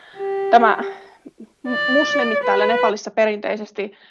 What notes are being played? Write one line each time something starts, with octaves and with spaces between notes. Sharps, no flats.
G4
D5
B4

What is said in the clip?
Tämä muslimit täällä Nepalissa perinteisesti